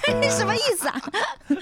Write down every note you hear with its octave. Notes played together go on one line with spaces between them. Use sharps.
A2 B4
A2
A2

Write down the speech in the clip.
什么意思啊？